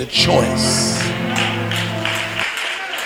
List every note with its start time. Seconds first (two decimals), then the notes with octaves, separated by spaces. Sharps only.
0.14 F2 C3 F3 A3
0.84 A2 F3 A3
1.19 B3
1.53 A2 F3
1.88 E4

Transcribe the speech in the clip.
a choice.